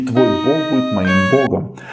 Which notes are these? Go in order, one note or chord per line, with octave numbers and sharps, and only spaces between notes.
D#4 D#5
C#5 G6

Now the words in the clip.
твой Бог будет моим Богом.